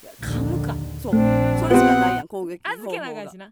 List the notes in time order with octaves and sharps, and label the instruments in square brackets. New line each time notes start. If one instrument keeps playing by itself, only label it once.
[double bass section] A#1 D#2 D3
[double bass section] A#1 [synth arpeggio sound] A3 [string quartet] C4 D4
[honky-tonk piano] B3 C4 [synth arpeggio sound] F4 G4 [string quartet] F#5